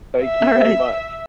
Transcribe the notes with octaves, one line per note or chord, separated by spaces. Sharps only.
E5